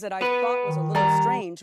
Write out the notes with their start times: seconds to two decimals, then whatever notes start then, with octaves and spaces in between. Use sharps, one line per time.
0.21 B3 B4
0.67 D#3
0.95 G3 D5 A#5